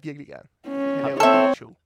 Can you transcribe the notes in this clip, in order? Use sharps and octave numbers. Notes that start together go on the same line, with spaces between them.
C#4
C4 A4 C#5 E5